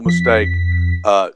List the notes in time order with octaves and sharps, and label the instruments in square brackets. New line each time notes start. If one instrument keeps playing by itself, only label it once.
[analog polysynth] F2 B6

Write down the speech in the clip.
mistake. Uh,